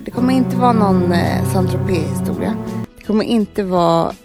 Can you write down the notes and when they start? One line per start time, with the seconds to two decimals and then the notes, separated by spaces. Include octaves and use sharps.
0.14 G2 C3 F#3
2.36 A#2 F#3 A3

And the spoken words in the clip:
Det kommer inte vara någon eh, saint historia Det kommer inte vara...